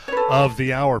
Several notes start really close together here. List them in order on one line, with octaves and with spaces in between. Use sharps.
C#5 B4 A4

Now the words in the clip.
of the hour.